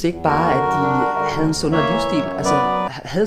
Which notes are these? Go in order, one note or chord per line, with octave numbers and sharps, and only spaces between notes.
E2
A#3 F#4 A#4
D3
F#2
D4
G3
D3
D2
D2
A#3 C#5 E5
E3
F#2
F#2
B3 B4 D5
F#3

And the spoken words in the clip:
det ikke bare, at de havde en sundere livsstil? Altså, havde